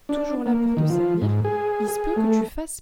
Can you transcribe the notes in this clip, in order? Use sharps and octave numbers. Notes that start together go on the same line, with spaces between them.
D4
A#3
D#3
F3
G#2
G#4
G#4
A3